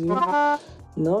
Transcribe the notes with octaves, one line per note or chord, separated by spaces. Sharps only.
G#3
C4
F4
F#3
D4